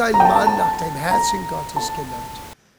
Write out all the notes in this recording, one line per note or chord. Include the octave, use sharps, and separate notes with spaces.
A#5
G5
A5
A5
A5
A#5
A5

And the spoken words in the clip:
ein Mann nach dem Herzen Gottes genannt.